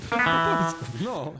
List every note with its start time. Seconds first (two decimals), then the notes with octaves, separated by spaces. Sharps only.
0.12 A#3
0.19 B3
0.26 E3